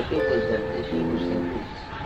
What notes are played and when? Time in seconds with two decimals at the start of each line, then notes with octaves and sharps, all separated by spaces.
0.16 A4 C5 A6
0.92 E2
1.19 F2